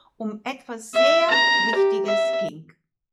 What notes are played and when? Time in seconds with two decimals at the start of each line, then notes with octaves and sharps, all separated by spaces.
0.95 E5
1.31 A#5
1.75 G4
2.06 E5